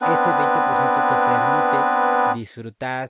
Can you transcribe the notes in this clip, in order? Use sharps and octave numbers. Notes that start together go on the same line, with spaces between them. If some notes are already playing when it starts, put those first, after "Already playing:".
B3 C4 D4 B4